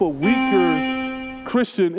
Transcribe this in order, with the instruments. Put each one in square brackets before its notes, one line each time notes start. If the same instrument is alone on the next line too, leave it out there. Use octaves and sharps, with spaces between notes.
[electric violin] C4 D7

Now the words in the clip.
a weaker Christian